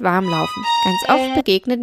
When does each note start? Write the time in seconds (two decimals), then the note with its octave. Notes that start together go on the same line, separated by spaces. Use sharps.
0.24 B5 D#6
0.64 A#5
1.05 C4